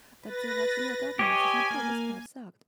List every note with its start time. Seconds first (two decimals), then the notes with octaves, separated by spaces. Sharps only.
0.22 B4 A6 A#6
1.19 G4 C#5 D#5 G#5
1.70 A#3